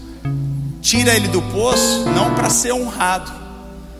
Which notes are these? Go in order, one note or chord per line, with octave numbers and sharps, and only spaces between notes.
C#3
G#2 B3
A#3 A4 C5 G#5
B2 D3 E4 F4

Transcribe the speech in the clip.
tira ele do poço não para ser honrado,